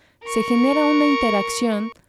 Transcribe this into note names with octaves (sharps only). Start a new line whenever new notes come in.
A#4 C#6